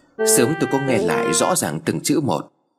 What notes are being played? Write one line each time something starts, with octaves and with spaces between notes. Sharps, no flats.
A3 G4
F3
G3
A3
A#3 F4
F4
F4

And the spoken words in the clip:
Sớm tôi có nghe lại rõ ràng từng chữ một.